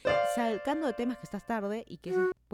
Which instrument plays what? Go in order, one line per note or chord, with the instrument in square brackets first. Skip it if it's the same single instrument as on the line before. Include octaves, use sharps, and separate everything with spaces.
[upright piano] C5 D5 F5
[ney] F#4